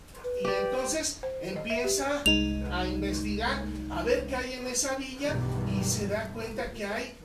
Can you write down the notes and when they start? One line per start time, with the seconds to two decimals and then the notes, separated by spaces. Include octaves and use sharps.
0.24 B4
0.45 G4 D5
1.23 C5
1.56 D#5
1.70 E5
1.84 G4
2.26 C2 G#3 D#4 F7
5.24 B1 E2 G2 B2 D#3 G3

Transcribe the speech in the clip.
y entonces empieza a investigar, a ver qué hay en esa villa, y se da cuenta que hay